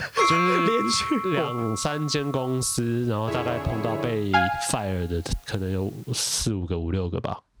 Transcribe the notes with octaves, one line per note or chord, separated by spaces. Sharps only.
C#6 E6 C7 D7
F2 D3 E4 G#4 C#5 E5
F5 G#5